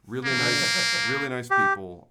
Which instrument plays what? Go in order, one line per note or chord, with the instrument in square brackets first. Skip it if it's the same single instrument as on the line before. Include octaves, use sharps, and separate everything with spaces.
[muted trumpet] A#3
[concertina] G4